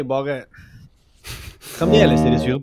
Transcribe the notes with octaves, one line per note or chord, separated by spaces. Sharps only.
D#2